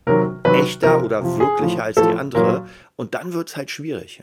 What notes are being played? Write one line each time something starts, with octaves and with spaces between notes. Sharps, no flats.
C3 D#3 F#3 A#4
C3 D#3 F#3 B4
C3 F3 A#4
C3 F3
G#4
A2 F3
A2 F3 A4
A#2 F#3 A#4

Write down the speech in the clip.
echter oder wirklicher als die andere und dann wird es halt schwierig.